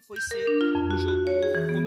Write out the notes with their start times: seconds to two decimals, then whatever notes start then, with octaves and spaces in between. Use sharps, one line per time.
0.16 G6
0.31 A#4
0.47 D4
0.61 F4
0.75 F2
0.91 F#4
1.08 F#4
1.27 C#5
1.43 G#4
1.55 E3
1.69 B3